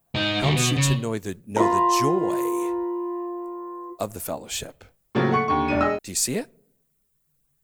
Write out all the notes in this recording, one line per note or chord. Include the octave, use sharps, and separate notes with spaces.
G#2 D#4
D2 G3
B2 B3
C#3
F4 B4 A#5
A2 C#3 F3 F#3 A#3
A3 F#5 C#6 C#7
D#2 D3 C#6
E1 D4 D#7
G#4 D#5 E6